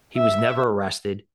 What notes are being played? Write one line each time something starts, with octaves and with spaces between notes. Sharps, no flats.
E5